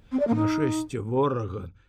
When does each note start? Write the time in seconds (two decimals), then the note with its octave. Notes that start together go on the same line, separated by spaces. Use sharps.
0.12 C4
0.20 D5
0.27 A#3
0.35 D#4